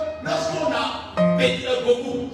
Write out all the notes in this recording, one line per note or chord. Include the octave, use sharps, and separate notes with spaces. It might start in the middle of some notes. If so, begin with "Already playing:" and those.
Already playing: D#5
D#3
F3 D#5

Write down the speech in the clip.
lorsqu'on a pété beaucoup.